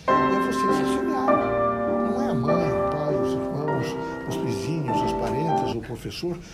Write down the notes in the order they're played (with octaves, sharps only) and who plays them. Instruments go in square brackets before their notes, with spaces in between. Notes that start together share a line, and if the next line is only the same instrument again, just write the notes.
[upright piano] D2 D3 G3 C4 C5 C6
D2 D3 G3 C4
A#2 G3 A#3 D5 D6
A#2 G3 A#3
F2 C3 G3 D5 D6
F2 C3 G3
C2 C3 E3 A#4 A#5
C2 C3 E3
C2 C3 E3 A3 D4 A5
C3 E3 A3 D4 G5